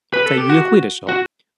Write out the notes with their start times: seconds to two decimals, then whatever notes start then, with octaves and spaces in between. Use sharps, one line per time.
0.14 B4
0.26 A4
0.37 G4
0.50 F#4
1.09 F#4